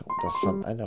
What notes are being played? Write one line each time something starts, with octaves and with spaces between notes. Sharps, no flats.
C6
A#5
C#6
C6
G3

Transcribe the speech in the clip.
das fand einer